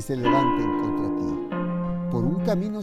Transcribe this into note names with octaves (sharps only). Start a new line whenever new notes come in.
D#3 D4 F4 B5
F3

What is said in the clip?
se levanten contra ti. Por un camino